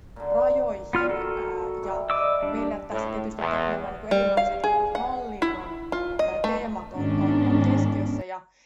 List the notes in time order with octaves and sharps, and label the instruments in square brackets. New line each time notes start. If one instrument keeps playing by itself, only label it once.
[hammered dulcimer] A#2 D3
[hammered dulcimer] G3 [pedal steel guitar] B3 F4 F6
[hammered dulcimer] D#3 [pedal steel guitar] F#4 A4
[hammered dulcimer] E3 G3
[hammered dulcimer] D5 [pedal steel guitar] D#5 D6 E6
[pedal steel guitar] G3 D4
[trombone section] A2
E2
[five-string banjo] G3
F5
G#4
F#5
E4
F4
D#5
A3
[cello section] G#2 D#3 B3 C#4 D4